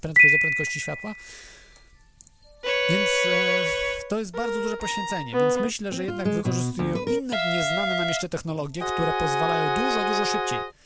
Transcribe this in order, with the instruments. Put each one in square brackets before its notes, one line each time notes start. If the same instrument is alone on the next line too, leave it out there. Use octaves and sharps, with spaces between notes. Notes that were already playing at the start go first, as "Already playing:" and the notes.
[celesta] B6 D#7
[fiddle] B4 C#5
[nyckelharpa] A#4
A#5
B3
[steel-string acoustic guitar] C4
F4
G#3
B2
D2
B4
A#4
[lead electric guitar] E5 [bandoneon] F5
[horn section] F#4 G#4 C5 D#5 F#5 G#5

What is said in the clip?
prędkość do prędkości światła. Więc e, to jest bardzo duże poświęcenie, więc myślę, że jednak wykorzystują inne nieznane nam jeszcze technologie, które pozwalają dużo, dużo szybciej